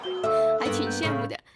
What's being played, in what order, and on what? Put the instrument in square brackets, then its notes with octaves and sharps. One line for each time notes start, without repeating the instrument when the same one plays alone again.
[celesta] F#4 G7
[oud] D#2 E5 [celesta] A4 E6
[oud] G2 A#3 B3
[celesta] G6
[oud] A2 C#3